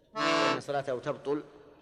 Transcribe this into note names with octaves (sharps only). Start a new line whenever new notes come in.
D3 E3 A3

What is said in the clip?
فإن صلاته تبطل